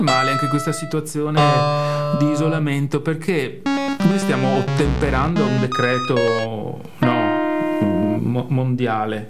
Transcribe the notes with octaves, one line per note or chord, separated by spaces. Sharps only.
E5
D3
C#4
G3
C#3
B1
G#3
D#6
C#5
D#4 F4